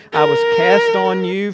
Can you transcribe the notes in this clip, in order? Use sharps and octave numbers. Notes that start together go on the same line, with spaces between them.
A#4